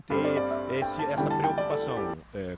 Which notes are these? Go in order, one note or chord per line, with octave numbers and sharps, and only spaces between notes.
G2 G3 C4 A4
D5
D5
E5
G5
A5
E2 D3 G3 G5
A5
G5
D5
A4
G4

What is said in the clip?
ter esse, essa preocupação, uh,